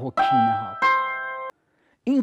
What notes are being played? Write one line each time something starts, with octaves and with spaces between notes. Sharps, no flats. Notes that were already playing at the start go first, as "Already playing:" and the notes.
E5 G5
C5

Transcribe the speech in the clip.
و کینه ها این